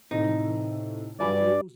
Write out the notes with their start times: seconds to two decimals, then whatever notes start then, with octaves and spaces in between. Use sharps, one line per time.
0.11 A2 C3 A3 D#4
1.20 G2 F#4 D5 G#5 B5